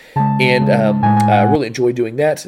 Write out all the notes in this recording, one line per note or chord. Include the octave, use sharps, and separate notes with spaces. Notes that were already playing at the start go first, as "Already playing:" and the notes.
C#3 G#3 A5
C#3 G#3
A2 G#3 G#5
G#5
F#5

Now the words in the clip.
and um, uh, really enjoy doing that.